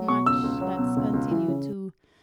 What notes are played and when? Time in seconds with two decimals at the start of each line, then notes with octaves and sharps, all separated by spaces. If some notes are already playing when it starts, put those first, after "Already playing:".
Already playing: F#3
0.08 B2 C#6
0.26 C#2 E6
0.44 C#2
0.61 F#3
0.78 B2
0.97 C#2
1.13 C#2
1.31 E3
1.48 C#3